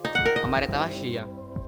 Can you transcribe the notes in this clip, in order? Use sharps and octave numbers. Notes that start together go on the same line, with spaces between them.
D#4
F#5
A#4
D#5